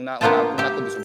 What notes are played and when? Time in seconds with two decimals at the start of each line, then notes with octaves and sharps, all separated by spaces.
0.21 A#3 B3 D4 F4 G5 A5
0.58 G4 E5